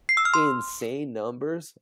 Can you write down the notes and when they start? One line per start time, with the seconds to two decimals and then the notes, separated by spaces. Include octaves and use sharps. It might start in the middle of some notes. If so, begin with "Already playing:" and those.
0.09 C7
0.17 E6
0.25 F6
0.34 C6